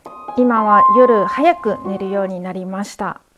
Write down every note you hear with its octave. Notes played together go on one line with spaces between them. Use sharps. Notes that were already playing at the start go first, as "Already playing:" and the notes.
D#6
G#5
C6
F#4